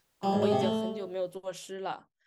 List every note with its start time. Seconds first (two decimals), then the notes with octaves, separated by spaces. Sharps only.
0.23 G3
0.33 G#2
0.42 G#3
0.52 C3
0.61 A3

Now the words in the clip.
啊，我已经很久没有作诗了，